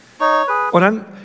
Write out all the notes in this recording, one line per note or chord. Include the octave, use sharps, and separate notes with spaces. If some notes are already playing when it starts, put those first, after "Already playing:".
D#4 C#5
G#4 B4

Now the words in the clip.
Und dann